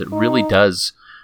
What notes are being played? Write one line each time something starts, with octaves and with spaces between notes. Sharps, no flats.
D#4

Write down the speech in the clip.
It really does